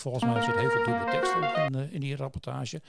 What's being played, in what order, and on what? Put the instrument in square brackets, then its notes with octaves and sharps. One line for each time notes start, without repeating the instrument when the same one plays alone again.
[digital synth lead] A#3
A#4
A#4
A#3
C5
F#4
F5
D#5